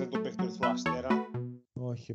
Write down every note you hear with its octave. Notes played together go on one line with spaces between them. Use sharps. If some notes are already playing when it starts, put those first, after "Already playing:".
Already playing: F#3
A3
F#3
B2 B4 E5
E2 A4 C#5
A3 F#4 B4
B2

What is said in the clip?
με τον παίκτη του Ερυθρού Αστέρα. Όχι,